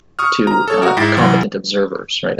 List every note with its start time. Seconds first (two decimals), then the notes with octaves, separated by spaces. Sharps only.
0.19 C#6 D#6 F6
0.47 A#5
0.68 A4 C#5
0.82 F#4 A#4
0.97 G#2 E4 E5 G5 A6 A#6
1.17 C2 E3 F#3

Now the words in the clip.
to uh, competent observers, right?